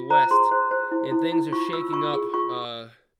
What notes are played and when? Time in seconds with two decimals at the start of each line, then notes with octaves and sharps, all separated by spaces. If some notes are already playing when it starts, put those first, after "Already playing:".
Already playing: F4
0.10 C5 A#5
0.31 G#4 C6
0.51 C5
0.71 C5
0.92 E4
1.12 E4
1.32 E4
1.52 F4 C#6
1.73 F4 E6
1.93 F4 C#6
2.14 G#4
2.34 F4 C#6